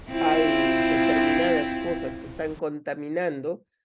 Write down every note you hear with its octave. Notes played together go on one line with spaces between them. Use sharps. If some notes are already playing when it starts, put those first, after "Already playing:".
C4 E4 F4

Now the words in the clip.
hay determinadas cosas que están contaminando,